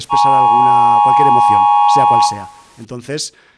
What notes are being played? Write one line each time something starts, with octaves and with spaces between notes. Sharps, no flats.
G#5 A#5 C#6